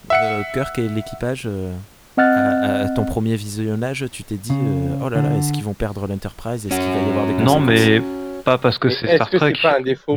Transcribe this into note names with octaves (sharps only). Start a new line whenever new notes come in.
E5 F#5 C#7
C4 D#5 F#5 F6 F#6 A6
C#3
D3
C#4 F#4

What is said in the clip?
euh, Kirk et l'équipage euh, à, à ton premier visionnage Tu t'es dit, euh, oh là là, est-ce qu'ils vont perdre l'Enterprise? Est-ce qu'il va y avoir des Non, conséquences? mais pas parce que Mais c'est Star que Trek, c'est pas un défaut?